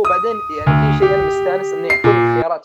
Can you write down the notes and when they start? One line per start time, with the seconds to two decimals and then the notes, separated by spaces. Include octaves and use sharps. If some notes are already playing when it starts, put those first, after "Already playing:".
0.05 D#6
0.66 D2
1.02 G4
1.90 C7
2.04 A#2